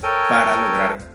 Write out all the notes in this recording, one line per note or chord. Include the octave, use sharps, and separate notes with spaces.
A4 A#4 C#5 G5 G#5